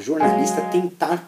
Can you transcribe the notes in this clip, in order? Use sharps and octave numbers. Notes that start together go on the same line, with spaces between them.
F#3 G#3 G#4 F5 G#5